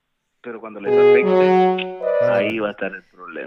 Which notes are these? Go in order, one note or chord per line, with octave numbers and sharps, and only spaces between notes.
B2 G#4
F#3
B4 C5 D5 D#5